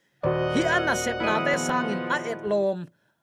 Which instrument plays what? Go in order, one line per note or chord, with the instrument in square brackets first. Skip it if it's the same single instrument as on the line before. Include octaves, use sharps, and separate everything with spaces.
[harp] D#1 [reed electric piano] F#4 C5 D5 [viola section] D#5 [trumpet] F#5
[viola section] F3 B3 [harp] E4 G#4 D#5